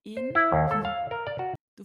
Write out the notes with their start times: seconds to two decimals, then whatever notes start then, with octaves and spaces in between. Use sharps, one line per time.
0.17 C5
0.35 E4
0.52 D#2
0.71 A4
0.85 F5
1.11 A#4
1.27 D5
1.39 F#4